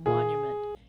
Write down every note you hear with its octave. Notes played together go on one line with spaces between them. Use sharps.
A#2 G#4